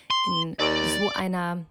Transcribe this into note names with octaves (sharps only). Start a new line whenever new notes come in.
C6
D#2 D5